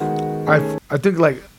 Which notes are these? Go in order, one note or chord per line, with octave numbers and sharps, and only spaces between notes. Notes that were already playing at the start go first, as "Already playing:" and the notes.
Already playing: D#3 G#3 B3 F#4
D#3 A3 C#4 G#4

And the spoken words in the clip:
I I think like